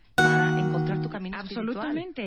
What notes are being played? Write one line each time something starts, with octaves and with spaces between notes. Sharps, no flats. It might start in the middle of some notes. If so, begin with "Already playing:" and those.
D#3 A#3 F#4 F#5